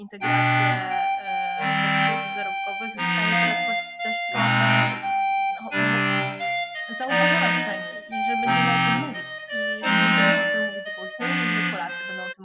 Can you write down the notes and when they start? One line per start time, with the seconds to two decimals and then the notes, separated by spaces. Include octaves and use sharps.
0.21 B2 B3 D4 G5
0.91 G5
1.24 G5
1.58 D#3 G3 C4
1.94 G5
2.97 F3 B3 D#4
3.31 F5
3.98 F5
4.33 B2 G#3 C4 D#4
4.68 G5
5.02 G5
5.71 C3 G3 D4 G#5
6.04 G5
6.39 F5
6.74 D#5
7.08 F3 B3 D#4 D5
7.43 D#5
8.11 G5
8.45 C3 F3 C4 D#4
9.14 D#5
9.48 D5
9.82 F3 G#3 C4 D#4 C5
10.16 D5
10.85 D#5
11.19 F3 B3 D4
11.88 C5